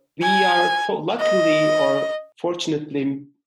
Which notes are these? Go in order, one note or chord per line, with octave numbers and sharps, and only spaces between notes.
G#5
D#5